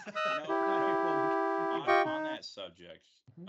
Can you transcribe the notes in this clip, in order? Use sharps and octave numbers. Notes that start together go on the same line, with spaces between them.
D#5 D#6 E6 F#6
E4 G4
F4 G4 D#5 G5 C#6
D#4